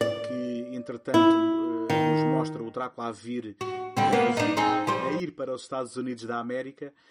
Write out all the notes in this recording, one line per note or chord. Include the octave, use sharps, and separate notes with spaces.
D5
E4
D#3
F#4
D3 G3 C4
A#3 B3
D4 D#4
C4 D#4 G#4
F3 G3 C5